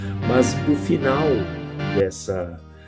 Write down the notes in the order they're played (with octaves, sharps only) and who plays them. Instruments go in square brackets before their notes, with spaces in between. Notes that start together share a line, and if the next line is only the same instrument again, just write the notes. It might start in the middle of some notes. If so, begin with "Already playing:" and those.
Already playing: [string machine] G2 G3
[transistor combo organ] C#3 F3 A#3 D4 F4
[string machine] E2 E3 [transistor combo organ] D3 G3 D4 F4
[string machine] D3
[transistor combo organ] D3 G3 D4 F4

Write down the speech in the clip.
Mas o final dessa,